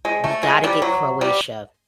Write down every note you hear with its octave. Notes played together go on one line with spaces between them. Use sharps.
G#3
A3
G#3
G3
F#3
G3